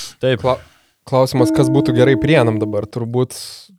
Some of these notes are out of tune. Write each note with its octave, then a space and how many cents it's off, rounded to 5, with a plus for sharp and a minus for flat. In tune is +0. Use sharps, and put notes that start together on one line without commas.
D#4 +35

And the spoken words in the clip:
Taip, Kla klausimas, kas būtų gerai prienam dabar. Turbūt,